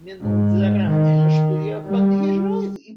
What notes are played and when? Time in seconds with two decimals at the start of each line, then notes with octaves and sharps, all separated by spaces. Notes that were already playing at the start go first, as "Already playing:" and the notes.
0.24 G#2
0.87 D#3
1.86 G3